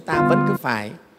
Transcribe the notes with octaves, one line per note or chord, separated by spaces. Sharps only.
D3 G3 B3 F4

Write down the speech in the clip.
ta vẫn cứ phải